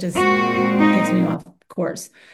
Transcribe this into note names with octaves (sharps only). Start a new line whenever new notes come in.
A#2 G#3 C4 F#4
D#4